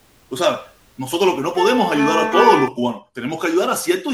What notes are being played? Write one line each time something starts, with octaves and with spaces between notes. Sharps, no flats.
A4
A3
B3 G4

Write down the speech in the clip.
Tú sabes, nosotros lo que no podemos ayudar a todos los cubanos, tenemos que ayudar a ciertos